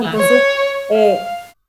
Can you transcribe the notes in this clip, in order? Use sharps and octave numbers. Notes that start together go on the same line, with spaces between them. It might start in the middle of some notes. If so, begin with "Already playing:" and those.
C#5
F5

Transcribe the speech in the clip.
Entonces, eh,